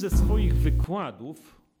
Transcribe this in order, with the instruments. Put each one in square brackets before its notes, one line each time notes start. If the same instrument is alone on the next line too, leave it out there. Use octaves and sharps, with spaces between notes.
[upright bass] A#1 F3